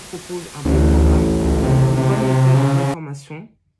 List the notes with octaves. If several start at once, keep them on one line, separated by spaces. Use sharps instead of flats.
A1 D2
C#2
C3
C3
C#3